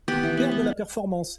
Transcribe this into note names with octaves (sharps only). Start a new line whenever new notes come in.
B3 G4
E3
B3
B3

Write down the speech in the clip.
c'est- on perd de la performance.